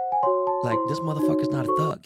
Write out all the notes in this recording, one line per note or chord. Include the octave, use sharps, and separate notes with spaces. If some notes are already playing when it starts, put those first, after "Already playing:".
Already playing: C5 F#5
G#5
F#4 C#5 C6
A5
E4 C5 C6
D#4 F#4 C#5
F#4 A4 C5 C#6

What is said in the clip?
Like this motherfucker's not a thug.